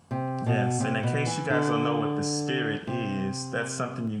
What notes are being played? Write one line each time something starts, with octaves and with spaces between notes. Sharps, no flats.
C3
B2
C3
B2
E3
D3
C3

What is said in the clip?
Yes, and in case you guys don't know what the spirit is, that's something you